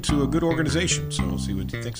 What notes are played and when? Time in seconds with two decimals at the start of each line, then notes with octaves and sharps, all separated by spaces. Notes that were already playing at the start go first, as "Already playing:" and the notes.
0.09 A#1
0.51 C3
0.68 E2
0.91 D3
1.19 C2
1.73 A#2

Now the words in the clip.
to a good organization. So we'll see what he thinks